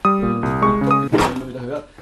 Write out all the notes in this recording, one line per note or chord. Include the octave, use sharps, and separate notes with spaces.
G3 D#6
A#2
C2
G#3 C#6
C#3
D#6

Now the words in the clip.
Mhm. Big Topic, das man immer wieder hört.